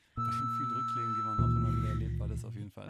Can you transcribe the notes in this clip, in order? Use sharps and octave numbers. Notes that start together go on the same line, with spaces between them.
A#2 E6
C#2 A#2 D#3 E3